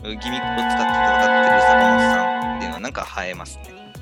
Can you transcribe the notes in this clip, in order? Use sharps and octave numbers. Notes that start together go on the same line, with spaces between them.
A#3 C5 F#5 G#5 A5 B5